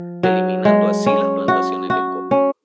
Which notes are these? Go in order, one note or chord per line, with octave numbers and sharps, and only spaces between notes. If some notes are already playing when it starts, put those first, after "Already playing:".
Already playing: F3
F#3
G#3
C#4
F#4
F#4
C#4